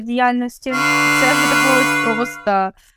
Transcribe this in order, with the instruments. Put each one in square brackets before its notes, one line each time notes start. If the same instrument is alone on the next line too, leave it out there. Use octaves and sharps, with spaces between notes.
[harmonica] D3 B4 C#6 [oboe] F5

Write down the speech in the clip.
діяльності. Це вдалося просто